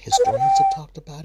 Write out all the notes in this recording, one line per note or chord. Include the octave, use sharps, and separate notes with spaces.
G5
B4
G5
C#5
G5